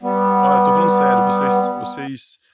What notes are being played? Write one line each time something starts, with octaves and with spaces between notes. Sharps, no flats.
G3 B3